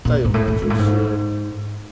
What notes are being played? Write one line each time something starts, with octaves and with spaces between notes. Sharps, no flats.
A#2
G#2
A2
A2
G#2
A2
G#2